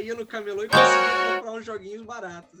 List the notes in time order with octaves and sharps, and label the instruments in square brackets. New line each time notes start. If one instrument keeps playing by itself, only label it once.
[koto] G#3 A#3 G5 [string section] F#4 A#4 C#5 [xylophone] C5 G6